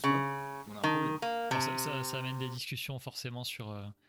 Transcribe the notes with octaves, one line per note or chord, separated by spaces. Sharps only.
C#3
D#3
A#3
C3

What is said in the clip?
soit, on a un problème. Ça, amène des discussions forcément sur euh,